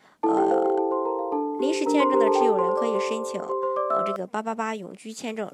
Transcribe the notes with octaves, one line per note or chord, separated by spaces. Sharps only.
E4 A4 A5
G4 G5
A4 C5 F5
G4 G5
E4 A4 A5
C5 C6
A4 A#4 C5 A#5
F5
D4 A4 A5
G4 C5
D4 A#4 A#5
C5 C6
G4 A#4 C5 A#5
A4 A5
G5
G4 A4 A5
C5 C6
C5
D5 D6
G4 C5 C6
C5
G4 C5 C6
C5 C6
D5 D6
E5 E6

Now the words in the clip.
呃，临时签证的持有人可以申请呃这个八八八永居签证。